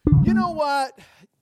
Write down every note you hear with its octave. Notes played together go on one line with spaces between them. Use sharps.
D4
D#3
C#3
F#3
A3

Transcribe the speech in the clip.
you know what?